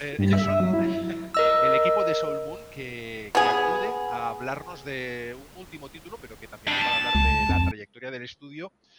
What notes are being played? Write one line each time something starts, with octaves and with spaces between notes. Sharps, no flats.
G2
E5
E5
F#3
E4
A#4 D#5 E6
B3 G#4
G3 D4
A5
C#2
F2